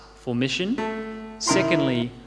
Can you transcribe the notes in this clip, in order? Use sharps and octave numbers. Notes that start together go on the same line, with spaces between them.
A3
D#3 E4 A#4 C6